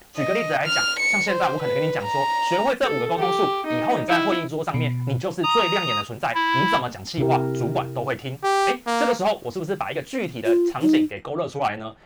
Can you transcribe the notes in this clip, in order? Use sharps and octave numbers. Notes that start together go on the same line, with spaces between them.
D#5
F6
C#7
C5
B4
A#5
A4
G4
D#4
E4
B2
A#5 D#6
E4
C3 E4 G4 A#4
G4
A#3
F4
D#4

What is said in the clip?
举个例子来讲，像现在我可能跟你讲说，学会这五个沟通术以后，你在会议桌上面，你就是最亮眼的存在。你怎么讲气话，主管都会听。哎，这个时候我是不是把一个具体的场景给勾勒出来呢？